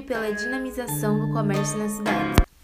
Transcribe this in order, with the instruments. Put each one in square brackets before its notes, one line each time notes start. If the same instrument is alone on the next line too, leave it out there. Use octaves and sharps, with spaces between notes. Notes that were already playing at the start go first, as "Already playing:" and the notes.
[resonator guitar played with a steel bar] G#3
[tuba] D3 [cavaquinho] A5
[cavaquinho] A4 C#5 D#5
[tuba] C#2 [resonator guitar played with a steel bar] G#2 B2 F3 [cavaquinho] F4 C#6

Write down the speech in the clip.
pela dinamização do comércio nas cidades.